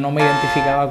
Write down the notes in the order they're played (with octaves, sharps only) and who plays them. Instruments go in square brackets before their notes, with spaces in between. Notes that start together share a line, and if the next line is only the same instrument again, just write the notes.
[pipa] F#3 A#3 [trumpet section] F4 A4 A5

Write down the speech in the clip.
no me identificaba